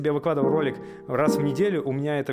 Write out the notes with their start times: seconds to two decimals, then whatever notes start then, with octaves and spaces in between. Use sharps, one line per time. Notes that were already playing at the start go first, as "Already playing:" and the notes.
0.42 E3 G3 A#3
1.27 G3 A#3 D4